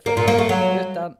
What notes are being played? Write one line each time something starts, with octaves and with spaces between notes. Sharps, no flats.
A#3
A#2
A#3
A3
F#3